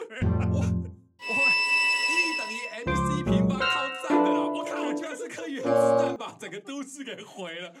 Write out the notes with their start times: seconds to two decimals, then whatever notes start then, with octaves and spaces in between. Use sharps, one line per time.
0.22 F2 A2 F3 G3
1.26 B5 E7
2.86 C#2 F3 C5 D6
3.25 C2 A#2 F#3 G#3
3.60 C5 F#5 E6 F6 A#6
4.10 D4 E4 F4 A4 B4
5.65 A#2 C#4